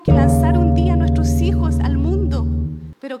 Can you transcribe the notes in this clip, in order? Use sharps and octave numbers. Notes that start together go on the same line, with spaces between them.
D#2 C#3